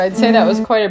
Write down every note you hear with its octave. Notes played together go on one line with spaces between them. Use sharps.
A3